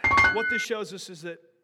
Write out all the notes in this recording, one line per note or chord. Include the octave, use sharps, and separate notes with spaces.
C7
C#6
C7
F#6